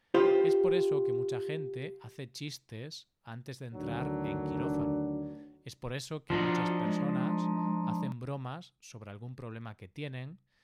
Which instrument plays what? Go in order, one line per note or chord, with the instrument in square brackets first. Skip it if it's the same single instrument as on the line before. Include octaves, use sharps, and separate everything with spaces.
[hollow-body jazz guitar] F4 G4 B4 C5
[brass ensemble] D2 D#3 F#3 D4
[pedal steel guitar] F3 D4 D#4 [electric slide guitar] F4 F#4 D#5
[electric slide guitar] G#3